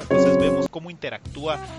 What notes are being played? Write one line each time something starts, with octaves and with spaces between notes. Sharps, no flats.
C#3 F#3 C4 C#5